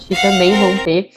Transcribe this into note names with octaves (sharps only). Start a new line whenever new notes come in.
F5 F#5
C4 A#4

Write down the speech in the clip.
ti também vão ter.